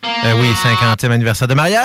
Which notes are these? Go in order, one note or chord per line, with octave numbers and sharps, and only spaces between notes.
A#3
F#3